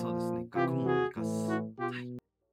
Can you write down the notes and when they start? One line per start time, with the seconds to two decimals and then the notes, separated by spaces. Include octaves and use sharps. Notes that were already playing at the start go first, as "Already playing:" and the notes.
Already playing: A#2 F3
0.54 C3 E3 F4 G4
0.85 F#4 G#4
1.17 A2 E3
1.47 E4 F#4
1.78 B2 F4 G4